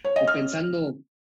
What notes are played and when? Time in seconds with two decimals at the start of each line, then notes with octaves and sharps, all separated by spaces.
0.04 C#5
0.16 D#5
0.28 F6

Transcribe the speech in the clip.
o pensando